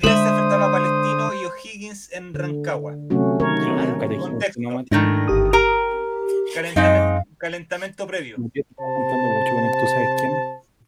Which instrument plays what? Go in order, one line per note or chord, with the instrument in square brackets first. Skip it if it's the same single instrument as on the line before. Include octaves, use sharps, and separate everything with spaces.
[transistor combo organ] D3 D#6 [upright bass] G#3 [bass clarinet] C5 [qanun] E5 B5
[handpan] D3
C3 F#3 A3 C#4 F#4
D#3 A#4 C#5
[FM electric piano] G#2 D4 A#6 [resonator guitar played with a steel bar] D#3 A3 E4
[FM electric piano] G1 G4 D#6
[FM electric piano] G4 [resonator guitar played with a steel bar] A#4 A#5
[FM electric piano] F#2 F5 [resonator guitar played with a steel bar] G#3 C4 D#4
[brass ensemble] C3 C5 A5